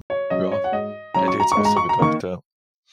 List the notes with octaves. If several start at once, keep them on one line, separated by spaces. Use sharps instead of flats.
C#5
F#3 C#4 D#5
C#5
F#5
G#2 D#5
F#3 C#4 A#5
C#6
A#5
C#6
G#2
A#5
C#6
A#5
D#3 A#3 C#6